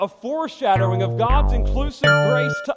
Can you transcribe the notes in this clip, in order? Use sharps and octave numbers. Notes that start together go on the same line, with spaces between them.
A#2
G1
D3 D5 F6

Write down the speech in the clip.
a foreshadowing of God's inclusive grace to